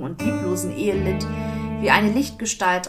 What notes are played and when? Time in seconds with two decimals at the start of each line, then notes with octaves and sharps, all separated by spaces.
0.20 G#2 D4
0.92 E2 D#3 G#3 A3